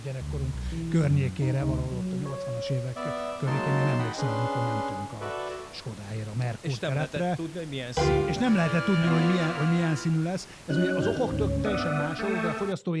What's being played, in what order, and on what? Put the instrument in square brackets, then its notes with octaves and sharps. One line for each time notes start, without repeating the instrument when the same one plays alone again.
[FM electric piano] D2
B1
E3
F#2
D#4
D2
F#3
C#5
[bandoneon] B3 D5 E5
F#3 G#3 A#3 D#4 A5 C6
D#5 F#5 G5 B5
C#4 D4 G#4 B4 C6
F#4 A4 B4 D5 E5
[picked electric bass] D2 [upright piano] F4 G4 G5 [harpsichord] B4 F5
[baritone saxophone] E3 [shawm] D5 [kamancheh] F6
[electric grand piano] B3 F4
[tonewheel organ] F#3 C#4 D#4 F#6
G2 G4 F6 G6
D#3 C4
D2 G#2 C#4
B3 D4 D5 E5 F#5 D#6
A3 E5 G5 A5 C#6 D#6